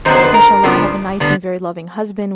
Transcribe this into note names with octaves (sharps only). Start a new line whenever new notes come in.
F#2 D#3 F#3 B3 D4 C5
C5
B4
A#4
C#3 F3 G#3 B3 D4
D3 G3 B3 D4